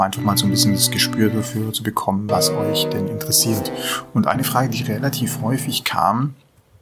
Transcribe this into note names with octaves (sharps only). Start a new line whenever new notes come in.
B2 D4 B6
D#3 F#3 B3
C3 E3 B3
B2 D#3 A3 B3